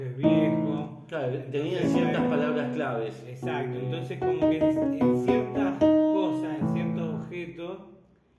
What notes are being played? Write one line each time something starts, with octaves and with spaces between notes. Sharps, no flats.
A2 E3 D#4
A2 E3 C#4
B3
B3
B2
F#4
D#4
D#4
D#4
C#4
B2 B3
B3
C#4
D#4
A2 E3